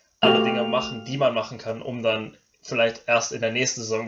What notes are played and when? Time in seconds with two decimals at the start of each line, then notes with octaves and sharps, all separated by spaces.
0.23 A3 F#4 G4 F5